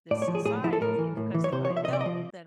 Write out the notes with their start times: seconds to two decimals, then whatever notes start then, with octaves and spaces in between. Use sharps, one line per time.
0.11 A2 D5
0.22 C#5
0.28 F3
0.35 G#4
0.45 A2 G#4
0.64 F3 E4
0.73 A4
0.81 A2 A#4
0.99 E3
1.17 A2
1.34 E3
1.44 C#5
1.52 C3 C5
1.65 C#5
1.70 F3
1.77 E5
1.85 D#5
1.88 C3
1.93 D5
2.01 D#5
2.06 F3